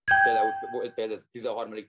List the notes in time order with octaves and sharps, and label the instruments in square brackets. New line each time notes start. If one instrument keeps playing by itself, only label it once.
[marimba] G5 G6 G#6